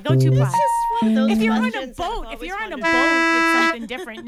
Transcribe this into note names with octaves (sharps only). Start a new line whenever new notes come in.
C3
A#5
A3
E4